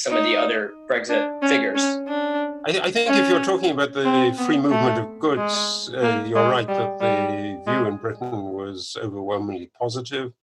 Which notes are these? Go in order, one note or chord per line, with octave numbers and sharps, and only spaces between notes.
D#4
D4
C#4
C#4
D4
C#4
C4
B3
A3
G#3
A#3
G#3
G3
G3
G#3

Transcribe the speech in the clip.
some of the other Brexit figures? I, th- I, think if you're talking about the free movement of goods, uh, you're right that the view in Britain was overwhelmingly positive.